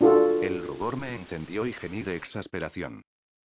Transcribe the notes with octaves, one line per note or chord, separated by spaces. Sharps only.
D4 F4 F#4 A4